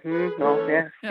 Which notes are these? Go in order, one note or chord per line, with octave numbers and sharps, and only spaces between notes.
G#4 B4
E3 A3 C#4 A4 C#5